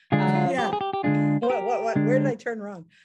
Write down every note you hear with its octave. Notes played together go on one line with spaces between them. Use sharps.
D3 G#3 D4 F4 G#4
F4
G4
G#4
G4
G4
D3 G#3 D4 F4 G#4
C5
G4 A#4
D3 G#3 D4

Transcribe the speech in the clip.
Um, yeah what what what where did i turn wrong